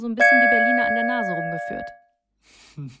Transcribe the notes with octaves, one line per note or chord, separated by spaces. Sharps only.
D5 F5 G#6 C#7